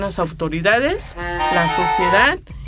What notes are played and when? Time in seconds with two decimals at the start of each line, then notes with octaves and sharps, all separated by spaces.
1.17 F3
1.39 D#4 G5 A#5
1.68 A4 F#5
2.00 A#4 B4